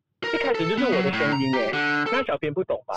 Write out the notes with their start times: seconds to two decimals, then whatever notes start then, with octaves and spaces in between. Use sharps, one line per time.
0.24 A#4
0.55 A4
0.78 B3
0.92 F#3
1.13 A2
1.32 A#5
1.53 G4
1.73 D3
2.06 A4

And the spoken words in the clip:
一开始就是我的声音，哎，那小编不懂吧？